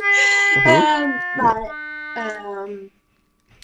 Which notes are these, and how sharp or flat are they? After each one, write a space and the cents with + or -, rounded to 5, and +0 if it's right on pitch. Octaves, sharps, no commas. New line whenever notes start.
G4 +45
F4 +35
D4 +45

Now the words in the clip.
Mhm. uh, nei ehm,